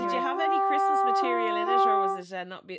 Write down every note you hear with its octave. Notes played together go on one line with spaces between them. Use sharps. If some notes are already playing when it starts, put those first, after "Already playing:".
Already playing: F4
G4
F4
G4